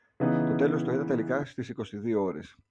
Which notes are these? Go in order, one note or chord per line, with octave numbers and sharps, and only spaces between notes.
C#3 E3 B3 D#4